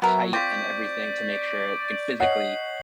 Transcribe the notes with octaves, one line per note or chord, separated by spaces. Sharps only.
F#3 B3 A#4 E5
C4 F4 D5 C#6 G6 B6
C#5 D#5 F#5 C7 F#7